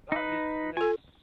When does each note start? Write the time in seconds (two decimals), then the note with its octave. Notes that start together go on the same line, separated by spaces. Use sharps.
0.12 D#4 B4
0.77 F4 A4 G#5